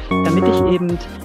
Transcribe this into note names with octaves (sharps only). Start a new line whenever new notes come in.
F#2 C#6
F#3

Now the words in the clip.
damit ich eben